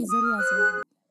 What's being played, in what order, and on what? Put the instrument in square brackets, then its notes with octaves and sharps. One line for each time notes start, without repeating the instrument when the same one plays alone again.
[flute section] D#6
F6
C5 F#6
G#4